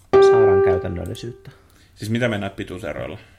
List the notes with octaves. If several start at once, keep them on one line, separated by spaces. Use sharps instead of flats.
G4